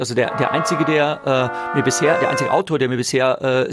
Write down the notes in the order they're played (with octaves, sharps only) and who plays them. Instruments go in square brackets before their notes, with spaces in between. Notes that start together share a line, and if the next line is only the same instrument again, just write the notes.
[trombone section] A3 A#3 C#4
B3 D4 F4
[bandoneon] C5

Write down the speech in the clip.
Also der, der einzige, der äh, mir bisher, der einzige Autor, der mir bisher äh,